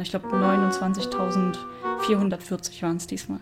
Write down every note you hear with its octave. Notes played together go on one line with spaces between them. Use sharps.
A#3
B3 G4
C#4 F#4
B3
G4
A#3 F#4
G4